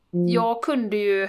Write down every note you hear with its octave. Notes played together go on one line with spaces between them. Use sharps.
F3